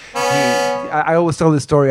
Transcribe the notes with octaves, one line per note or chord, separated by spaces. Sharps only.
B3 C#4